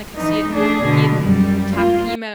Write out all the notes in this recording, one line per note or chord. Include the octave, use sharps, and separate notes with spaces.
E3 D#4
A3 D4 G#4
B2 D3
F#2 G3
A#3 F4